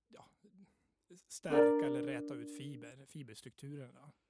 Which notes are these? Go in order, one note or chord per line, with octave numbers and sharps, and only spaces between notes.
D4 A#4 D5 A#5